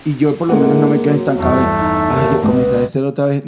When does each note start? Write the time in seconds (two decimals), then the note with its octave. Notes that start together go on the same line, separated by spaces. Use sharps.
0.49 A2 G#3 A#3 F#5
1.05 F#3
1.37 G1 E2 A3
1.79 D#4
2.11 D#2
2.43 C#2 B3